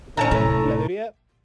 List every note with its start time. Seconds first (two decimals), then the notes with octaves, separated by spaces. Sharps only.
0.17 E3 C#4 A5 A#5
0.31 A2 C3